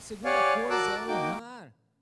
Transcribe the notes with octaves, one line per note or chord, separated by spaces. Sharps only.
G4 C#5 D5 F5 F#5 G#5
F#4 A#4 A5 D6 E6 F#6
A#3 D#4 F#4 G5 D6